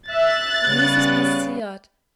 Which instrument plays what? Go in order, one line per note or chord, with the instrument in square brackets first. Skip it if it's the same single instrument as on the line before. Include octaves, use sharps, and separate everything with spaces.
[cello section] E5 [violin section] F#6 A6
[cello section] C#3 G3 B3